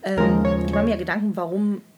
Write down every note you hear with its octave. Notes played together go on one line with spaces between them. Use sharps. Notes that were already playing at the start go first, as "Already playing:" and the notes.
D#2 C#3 F3 G#3 A#4
C#5
C#5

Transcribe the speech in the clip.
Ähm, ich mache mir ja Gedanken, warum